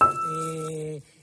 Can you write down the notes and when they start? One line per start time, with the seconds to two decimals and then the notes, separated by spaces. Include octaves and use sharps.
0.01 E6